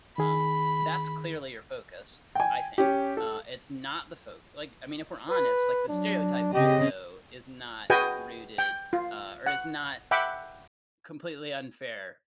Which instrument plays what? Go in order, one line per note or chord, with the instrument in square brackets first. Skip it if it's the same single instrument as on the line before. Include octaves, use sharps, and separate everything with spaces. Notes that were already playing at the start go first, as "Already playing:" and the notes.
[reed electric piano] D#3 G#4 [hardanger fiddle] B5
[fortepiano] G5 G#5
C#4 G4
A4
[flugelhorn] B4
[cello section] F#3 [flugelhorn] D4
[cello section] C#3 C4 D#5 [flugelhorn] G4
[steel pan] F#4 G#4 B4 D#5 G5 G#5
G5
F4
F#5
E5 F#5 G5 B5 D6